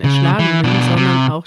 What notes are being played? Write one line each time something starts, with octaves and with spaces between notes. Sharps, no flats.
C#3
E3
B2 D4
C3